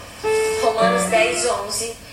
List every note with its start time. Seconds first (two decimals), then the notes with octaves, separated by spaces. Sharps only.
0.24 A4
0.78 F#3 D5
1.11 F4 E5